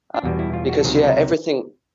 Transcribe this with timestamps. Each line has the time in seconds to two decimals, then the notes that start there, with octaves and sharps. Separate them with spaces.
0.15 D4
0.23 E2 B2 G3
0.39 E4
0.53 F4
0.69 F#4
0.79 A4
0.83 C#2 C3 D#3 F#3 G#4
0.95 E4
1.04 D#4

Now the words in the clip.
Um, because yeah, everything